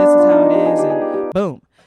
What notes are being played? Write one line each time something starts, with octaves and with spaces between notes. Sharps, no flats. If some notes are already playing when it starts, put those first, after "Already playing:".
Already playing: B3 D4
F4
D#4
F4
G4
G#4
G4
G#4
G4
G4